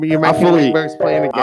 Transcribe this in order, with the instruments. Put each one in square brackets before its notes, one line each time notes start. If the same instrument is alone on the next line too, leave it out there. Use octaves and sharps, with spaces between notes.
[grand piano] D#5
[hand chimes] D#4 G4 A#4 D#5 F#5 [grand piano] E5
[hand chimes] G4 C5 F5 G#5 [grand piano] D5
[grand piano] D#5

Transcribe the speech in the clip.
you're making fully- big bucks playing a game.